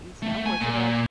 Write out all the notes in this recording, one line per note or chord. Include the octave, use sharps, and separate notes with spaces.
A3
G#5
A#2